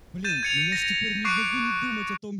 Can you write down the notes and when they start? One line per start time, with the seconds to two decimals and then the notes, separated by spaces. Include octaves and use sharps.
0.24 G6 A6 D#7 E7
0.43 G#6 C#7 F7
0.72 A#6
1.25 C#6 D6 F#6 C7 D7